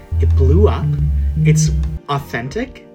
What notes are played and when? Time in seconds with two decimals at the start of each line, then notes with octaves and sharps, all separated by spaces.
0.12 E2
0.82 D3
0.98 C#2
1.36 D#3
1.67 C2